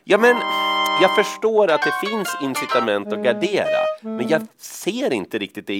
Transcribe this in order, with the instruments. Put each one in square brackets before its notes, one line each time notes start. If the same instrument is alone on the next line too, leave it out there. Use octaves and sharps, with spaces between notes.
[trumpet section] G3 D#4 C6
[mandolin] D4
F#5 C6 C#6 G6
C#5 C#6
C5 F5
D4 D5 C6
C4 G4 A#4 E5
[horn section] G#3
D#5
A3